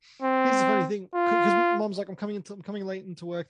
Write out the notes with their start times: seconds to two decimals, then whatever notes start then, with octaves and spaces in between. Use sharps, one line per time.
0.22 C4
1.14 F4